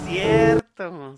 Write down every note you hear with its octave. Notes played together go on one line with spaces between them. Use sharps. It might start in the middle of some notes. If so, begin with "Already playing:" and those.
Already playing: E2 D3 F#3
D2 C#3 E3 A4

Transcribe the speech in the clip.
cierto.